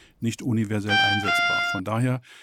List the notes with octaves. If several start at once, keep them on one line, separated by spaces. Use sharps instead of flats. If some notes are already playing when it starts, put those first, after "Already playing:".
G5
F5